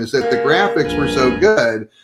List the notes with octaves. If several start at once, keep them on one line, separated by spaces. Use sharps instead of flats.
C#3 A#3
D#1 A#1 A#4 B4 G#5